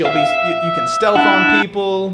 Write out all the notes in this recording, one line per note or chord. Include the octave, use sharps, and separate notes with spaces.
E5 F5
D4 E4 F#5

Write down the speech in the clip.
You'll be you, you can stealth on people.